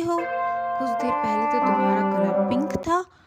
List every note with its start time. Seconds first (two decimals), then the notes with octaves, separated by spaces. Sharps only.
0.18 A#3 C5
0.99 D4
1.62 G3 C4
2.29 F#3